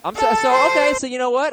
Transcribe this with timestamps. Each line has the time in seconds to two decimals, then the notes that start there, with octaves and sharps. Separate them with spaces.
0.16 A4
0.52 C5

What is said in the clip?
I'm so, so okay. So you know what?